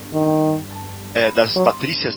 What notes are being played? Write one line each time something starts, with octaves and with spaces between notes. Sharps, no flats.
D#3
F#3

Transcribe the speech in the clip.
É, das patrícias